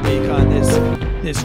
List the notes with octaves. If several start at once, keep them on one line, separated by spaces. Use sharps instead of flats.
G2 C5
G1
C5
A#4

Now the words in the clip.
week on this this